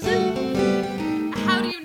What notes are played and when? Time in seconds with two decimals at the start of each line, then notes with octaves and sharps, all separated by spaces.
0.02 G3 A3 F#4
0.36 C4
0.55 G3 B3 G4
0.83 G5
0.98 A3 D#4
1.36 D#2 G#3 A#3